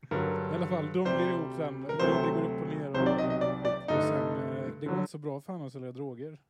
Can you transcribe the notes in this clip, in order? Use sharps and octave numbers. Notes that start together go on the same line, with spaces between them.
G2 D3 F#3 A#4
D2 C3 G3 C5
A#4
D2 C3 F#3 A3 C5
C2 C3 D#3 F#3 C5
D5
D#5
D#5
D5
D5
G2 D3 A3 D#4
D3 F#3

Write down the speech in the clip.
I alla fall, de blir ihop sen, eller det går upp och ner och eh, skit. Och sen, eh, det går inte så bra för honom att sälja droger.